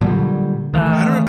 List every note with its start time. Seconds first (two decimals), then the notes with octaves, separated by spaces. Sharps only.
0.01 A#2 D3 F#3 G3
0.74 D#3 E3 A3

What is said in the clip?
Uh, I don't.